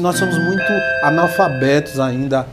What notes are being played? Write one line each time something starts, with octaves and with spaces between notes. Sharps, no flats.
B2 E3 F#3 G6
C5 E5 G#6 D#7 E7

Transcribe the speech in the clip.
nós somos muito analfabetos ainda